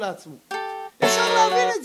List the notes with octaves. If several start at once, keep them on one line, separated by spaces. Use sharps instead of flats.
G4 A4
F#3 A4 E5 C6
D#4 D5 D#5
C#5 D5 F#5